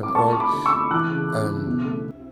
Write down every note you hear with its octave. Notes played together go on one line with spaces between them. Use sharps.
D6
A3 A5 C#6
A3 C#6
B5 D6
D3
C#6 E6
A3
E3 D6 F#6
C#3
C#3
C#3
B2
A3